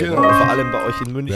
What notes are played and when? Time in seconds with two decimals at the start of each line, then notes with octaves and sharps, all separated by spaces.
0.17 C#4
0.23 D#5
0.29 C5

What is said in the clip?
Genau. ne? Vor allem bei euch in München.